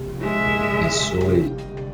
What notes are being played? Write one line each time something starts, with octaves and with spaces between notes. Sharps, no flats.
G#3 E5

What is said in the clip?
ressoe